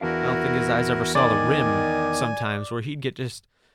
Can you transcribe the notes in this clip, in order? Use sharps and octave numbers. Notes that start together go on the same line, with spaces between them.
E2 D4 E4 F#4 A#4 F5
D#3 D5 G#5